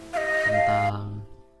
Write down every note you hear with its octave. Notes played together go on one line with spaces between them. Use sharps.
F5
D#5
F5